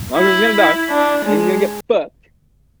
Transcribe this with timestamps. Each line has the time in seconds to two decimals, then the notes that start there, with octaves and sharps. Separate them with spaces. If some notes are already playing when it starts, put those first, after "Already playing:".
0.17 E4
0.90 D4
1.25 G#3